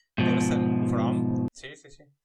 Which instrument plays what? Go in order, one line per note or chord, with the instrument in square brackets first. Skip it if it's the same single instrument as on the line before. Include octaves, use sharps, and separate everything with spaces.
[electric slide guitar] G#2 B2 F3